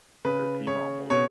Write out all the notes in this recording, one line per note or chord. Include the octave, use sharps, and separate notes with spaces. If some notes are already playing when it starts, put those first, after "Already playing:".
C#3 B4
C#3 C#5
B2 C#5